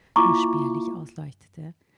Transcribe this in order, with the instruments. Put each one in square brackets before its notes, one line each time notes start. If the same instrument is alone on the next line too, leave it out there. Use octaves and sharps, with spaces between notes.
[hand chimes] A#3 E4 F4 [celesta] A#5 C#6 D6